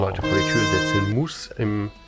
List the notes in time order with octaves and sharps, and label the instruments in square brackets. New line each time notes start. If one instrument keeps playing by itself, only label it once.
[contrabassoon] D#3 [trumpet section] C5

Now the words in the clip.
Leute vor die Tür setzen muss im